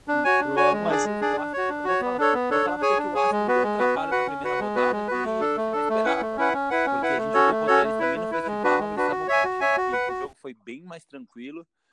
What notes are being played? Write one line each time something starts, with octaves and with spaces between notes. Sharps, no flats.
D4
F#4 C#5 G#5
D4
F#4 C#5 G#5
G#3
D4 G#4 D5
G#3
D4 G#4 D5
D4
F#4 C#5
D4
F#4 C#5
B3
D4 A4 C#5
B3
D4 A4 C#5
D4
G#4 C#5 G#5
D4
G#4 C#5 G#5
G#3
B3 F#4 B4
G#3
B3 F#4 B4
C#4
F#4 B4 F#5
C#4
F#4 B4 F#5
G#3
B3 F#4 B4
G#3
B3 F#4 B4
A3
D4 A4
A3
D4 A4
A3
C#4 E4 B4 F#5
A3
C#4 E4 B4 F#5
C#4
E4 B4 F#5
C#4
E4 B4 F#5
A3
C#4 F#4 A4 C#5
A3
C#4 F#4 A4 C#5
A3
E4 B4
A3
E4 B4
G#3
D4 F#4 B4
G#3
D4 F#4 B4
F#4
C#5 E5 G#5
F#4
C#5 E5 G#5
F#4
B4 F#5
F#4